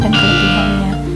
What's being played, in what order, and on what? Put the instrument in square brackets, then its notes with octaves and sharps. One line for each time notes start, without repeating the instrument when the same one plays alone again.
[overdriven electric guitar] D4 F5